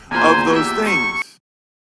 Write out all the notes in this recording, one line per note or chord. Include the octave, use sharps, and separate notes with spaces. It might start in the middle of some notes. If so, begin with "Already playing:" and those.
E2 A#2 C5 G#5
G4 E5
C#6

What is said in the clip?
of those things